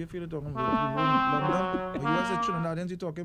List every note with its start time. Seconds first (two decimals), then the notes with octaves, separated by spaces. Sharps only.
0.56 A3
0.96 C4
1.41 F#3
2.04 A#3